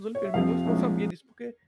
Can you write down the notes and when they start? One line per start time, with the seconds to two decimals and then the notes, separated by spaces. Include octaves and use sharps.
0.15 C#5
0.24 E5
0.34 F2 C3 F3 C4 F5
0.65 C2 A#2 F3 G#3 C#4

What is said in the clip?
das Olimpíadas. Meu irmão disse que não sabia disso, porque.